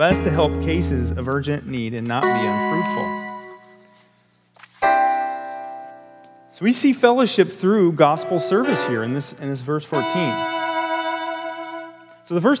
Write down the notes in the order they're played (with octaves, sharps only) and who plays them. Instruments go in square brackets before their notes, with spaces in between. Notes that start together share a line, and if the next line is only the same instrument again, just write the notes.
[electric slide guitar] E2 C#4 G#4 A#4
[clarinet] G#3 [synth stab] F#4 [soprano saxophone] B5
[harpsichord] C4 D4 E4 G4 C5 G5
[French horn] F#4 [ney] E5
[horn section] C#3 D4 [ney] B4
[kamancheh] E4 F#5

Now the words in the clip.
as to help cases of urgent need and not be unfruitful. So, we see fellowship through gospel service here in this, in this verse 14. So, the first